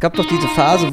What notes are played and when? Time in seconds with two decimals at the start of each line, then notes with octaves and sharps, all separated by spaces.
0.15 D#4
0.28 F4
0.42 D#4
0.73 F4